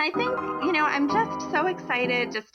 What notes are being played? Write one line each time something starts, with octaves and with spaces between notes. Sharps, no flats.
D#2 D#3 G3 B3 D#6
F6
C6 D#6
D6 F6
F2 D#3 G#3 B5 D6
C2 C3 F3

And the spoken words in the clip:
I think you know I'm just so excited just